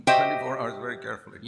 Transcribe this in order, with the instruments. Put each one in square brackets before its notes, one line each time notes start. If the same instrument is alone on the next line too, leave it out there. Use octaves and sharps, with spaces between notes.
[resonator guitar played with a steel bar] F#4 G4 C5 D#5 E5 G5